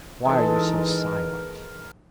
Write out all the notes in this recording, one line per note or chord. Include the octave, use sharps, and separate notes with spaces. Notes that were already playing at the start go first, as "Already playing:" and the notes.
E3 G#3 D#4 A4 B4
A#4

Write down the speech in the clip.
Why are you so silent?